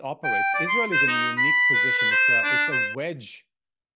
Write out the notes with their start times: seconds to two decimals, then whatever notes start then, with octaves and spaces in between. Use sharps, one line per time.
0.24 G5
0.54 D5
0.69 C6
0.93 C5
1.08 D#4
1.38 B5
1.74 B4
1.98 B4
2.11 C5
2.44 D4
2.72 C5